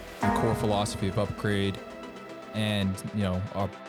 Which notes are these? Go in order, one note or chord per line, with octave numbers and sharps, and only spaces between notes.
G#3 A#3 B3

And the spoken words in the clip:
the core philosophy of upgrade, and you know our,